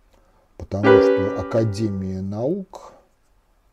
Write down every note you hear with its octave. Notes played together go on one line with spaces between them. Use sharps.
C#4 G4 A#4 B4